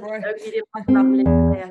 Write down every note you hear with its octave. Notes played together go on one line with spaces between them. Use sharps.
C4
E2